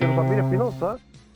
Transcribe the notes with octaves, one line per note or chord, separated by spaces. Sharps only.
C3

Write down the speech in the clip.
York, Samir Espinosa,